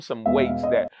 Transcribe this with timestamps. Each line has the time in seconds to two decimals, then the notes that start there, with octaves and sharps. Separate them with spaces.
0.25 E2 B2 G#3 B3 E5
0.45 F5
0.63 D#5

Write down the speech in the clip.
some weights that